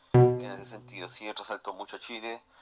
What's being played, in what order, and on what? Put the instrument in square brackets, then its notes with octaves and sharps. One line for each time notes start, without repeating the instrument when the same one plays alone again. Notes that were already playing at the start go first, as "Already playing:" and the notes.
[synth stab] B2